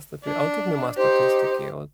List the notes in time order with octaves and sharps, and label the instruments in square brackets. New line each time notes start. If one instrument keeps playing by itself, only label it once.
[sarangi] D4
[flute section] D#4 C5 [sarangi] G4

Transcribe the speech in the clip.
статистика. А тут нема статистики. От